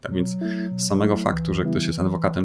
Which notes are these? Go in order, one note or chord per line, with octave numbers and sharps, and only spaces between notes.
B2 F#3
A3 E4
B2
A3 E4
C#2 E3
C#3 G3 B3 E4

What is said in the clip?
Tak więc z samego faktu, że ktoś jest adwokatem